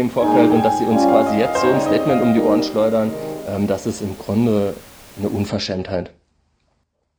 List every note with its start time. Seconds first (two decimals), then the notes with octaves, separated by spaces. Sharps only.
0.19 A#2 G#3 D#4 G#5
0.50 G5
0.56 G#5
0.91 G3 C#4 F4 G#5
1.08 F5
1.26 D#5
1.45 F5
1.55 C5
1.62 C#3 G3 C4 D#4 C#5
1.86 D#5
2.10 F5
2.34 G3 A#3 D#4
3.04 C3 D#3 G#3 D#4